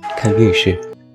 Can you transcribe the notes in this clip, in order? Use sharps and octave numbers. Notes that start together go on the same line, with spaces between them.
G#5
E5
G#5
A4